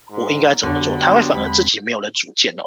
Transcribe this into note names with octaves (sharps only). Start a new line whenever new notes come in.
G#2
F2 D3 F#3 B3 D4 G4 C#5
G5 C6 D#6
E2 G#3 C4 B5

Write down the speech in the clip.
我应该怎么做？他会反而自己没有了主见哦。